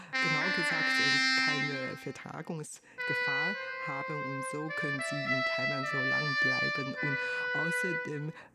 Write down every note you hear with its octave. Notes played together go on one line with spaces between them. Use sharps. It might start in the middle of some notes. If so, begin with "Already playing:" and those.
C4
D4
C4
B4
C5
D5
E5
E5
D5
B4